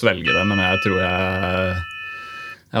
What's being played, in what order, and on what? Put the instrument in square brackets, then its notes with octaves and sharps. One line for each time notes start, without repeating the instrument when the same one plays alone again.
[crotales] E6 A6 D#7 E7 F#7